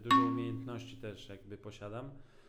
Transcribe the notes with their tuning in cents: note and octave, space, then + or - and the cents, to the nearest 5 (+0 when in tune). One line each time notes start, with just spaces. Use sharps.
C4 +40 C#6 +0